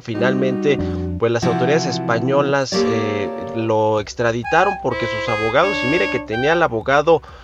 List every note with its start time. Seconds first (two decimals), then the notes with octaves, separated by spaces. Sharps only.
0.14 G3 D#4 F#4
0.79 F2 D4
1.42 C3 E3 F3 E4 F#4
2.72 A#3 G4 A4 A#4 C#5 D5
4.44 G5 G#5
4.90 E4 C5
5.27 G#4
5.63 D4 C#5
6.33 G5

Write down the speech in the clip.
Finalmente pues las autoridades españolas eh, lo extraditaron porque sus abogados, y mire que tenía el abogado